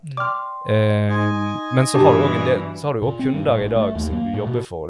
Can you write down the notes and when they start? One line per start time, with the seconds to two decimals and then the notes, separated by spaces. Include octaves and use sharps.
0.17 D5 G5 C6 D6 F6
1.09 D#4 D#5 G#5 C6 G#6
1.95 G2 B2 E3 D4 G4 A5
3.02 A#2
3.19 C4
3.34 G2
3.47 A2
3.61 G#1
3.76 A3
3.95 D#2
4.13 A#3
4.34 A2
4.47 B2